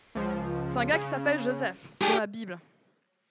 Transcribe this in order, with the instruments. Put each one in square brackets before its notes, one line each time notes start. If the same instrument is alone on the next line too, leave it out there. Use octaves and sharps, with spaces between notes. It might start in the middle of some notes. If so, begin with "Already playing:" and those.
[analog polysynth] C#2 F3
C#3
[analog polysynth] D4 [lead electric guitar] G4 G#4